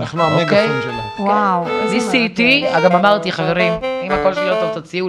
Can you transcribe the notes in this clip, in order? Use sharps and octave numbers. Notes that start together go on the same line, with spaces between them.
E5
G#4 A#4
A5
B4
B3 A4
C4
A#4
F3
E3
F#3
A3
C4
D3
D4
A3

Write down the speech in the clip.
אנחנו אוקיי? המגפון שלך. וואו, איזה מרגש. ניסיתי, גם אמרתי, חברים, אם הקול שלי לא טוב, תוציאו.